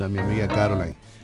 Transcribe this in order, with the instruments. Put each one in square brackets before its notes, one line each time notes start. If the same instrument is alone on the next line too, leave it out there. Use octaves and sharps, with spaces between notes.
[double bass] C2 [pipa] A#3
[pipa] D#4 C#5 E5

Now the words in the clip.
a mi amiga Caroline.